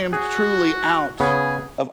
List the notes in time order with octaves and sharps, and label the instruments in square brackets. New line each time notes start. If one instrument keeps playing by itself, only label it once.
[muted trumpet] F#4 [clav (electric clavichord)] G#4
[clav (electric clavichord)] C#3 B3 [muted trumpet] G#4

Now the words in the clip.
am truly out of